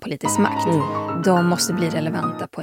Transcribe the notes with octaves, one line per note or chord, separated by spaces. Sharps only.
G#2 B5
A#5
C#4 A5
A#5
G#3 A#5
C6
D#3
C#6
C#3 E6
F#6
C#4
F6
A#3
F3
A#2
D#4
D#6